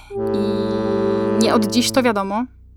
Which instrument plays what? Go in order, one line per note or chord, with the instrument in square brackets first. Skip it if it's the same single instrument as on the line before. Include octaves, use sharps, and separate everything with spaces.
[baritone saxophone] A2 [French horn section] G4